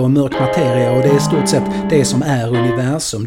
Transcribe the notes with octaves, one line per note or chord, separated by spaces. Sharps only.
D#4 E4 G#4 C5 D#5
D#3 G#3 D4
G3 G#3 D4 E4 G#4
F4 D5 F5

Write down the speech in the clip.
och mörk materia och det är i stort sett det som är universum.